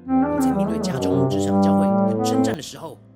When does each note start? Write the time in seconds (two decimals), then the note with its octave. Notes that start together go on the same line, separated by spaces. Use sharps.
0.08 E2 C4
0.23 D4
0.38 C4
0.52 G3
0.67 A3
0.83 F#3
0.92 C3
0.98 F#2 B2
1.13 C3
1.27 G2
1.43 G3
1.88 A2
2.18 B3
2.33 C4